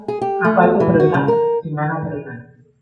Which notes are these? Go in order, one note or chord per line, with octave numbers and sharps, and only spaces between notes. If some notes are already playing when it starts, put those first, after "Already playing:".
G#4
G4
A3
E2
E3
F#4
C#3
A#4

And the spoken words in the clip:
apa itu berenang, di mana berenang.